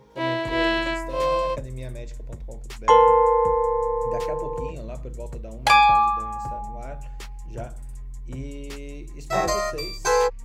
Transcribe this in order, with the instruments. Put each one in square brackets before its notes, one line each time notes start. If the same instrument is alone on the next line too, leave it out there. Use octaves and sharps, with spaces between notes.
[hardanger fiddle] E4
E4
C5
[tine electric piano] A#4 B4 A5 C6
[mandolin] G#5 D6
[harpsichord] G2 F#3 E5
D5 D#5 F5 C6
D6
G#4 A4 B4 C5 F#5 G5